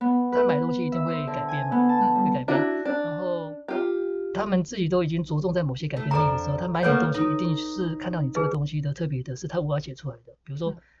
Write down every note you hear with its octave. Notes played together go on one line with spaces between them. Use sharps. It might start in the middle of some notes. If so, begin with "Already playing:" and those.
B3
B4
E5
C5
D3
G#5
B3
A5
G3
D4 E4 F#4
D4
F4 G4
A3
F2 D4 A4 D5 A#5
D3 F#3 A#3 A4 B4 C#5
D#4
G#4 B4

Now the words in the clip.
他买东西一定会改编嘛，嗯。会改编，然后他们自己都已经着重在某些改编力的时候，他买你的东西一定是看到你这个东西的特别的是他无法写出来的，比如说嗯。